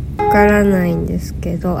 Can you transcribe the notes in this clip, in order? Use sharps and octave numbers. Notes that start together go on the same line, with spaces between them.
G#4